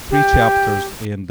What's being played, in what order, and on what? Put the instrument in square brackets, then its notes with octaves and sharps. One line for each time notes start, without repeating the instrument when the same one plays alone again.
[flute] G4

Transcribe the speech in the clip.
three chapters and